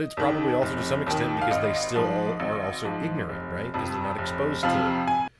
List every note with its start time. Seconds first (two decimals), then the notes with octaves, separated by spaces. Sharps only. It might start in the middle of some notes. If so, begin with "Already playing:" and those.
Already playing: D#5
0.17 D#2 D#3
0.62 F1
1.07 D#2 D#3
1.42 F5
1.51 G#1 D#5
1.95 G#2 F3
2.40 G#1
2.85 G#2 F3
3.29 F1
3.74 F2 C3 F3
4.18 F1
4.63 F2 C3 F3 F5
5.08 G#5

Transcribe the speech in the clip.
it's probably also to some extent because they still all are also ignorant, right? Because they're not exposed to,